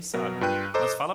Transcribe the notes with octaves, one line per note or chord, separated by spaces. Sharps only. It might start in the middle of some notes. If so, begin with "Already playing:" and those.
B2 F#3 B3 A#4
G2 F4 B4 G5 F#6 D#7
A4 C5 D#5 A#5 D6